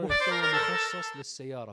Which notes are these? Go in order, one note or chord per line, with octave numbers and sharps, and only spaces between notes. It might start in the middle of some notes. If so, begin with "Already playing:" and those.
D5
C5
A#4
A#4
A4